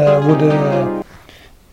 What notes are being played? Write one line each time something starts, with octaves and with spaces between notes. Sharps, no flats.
G3 F4 G#4
G#4
C3 D#4 G4
G3 D#4 G4
C4 F4 G#4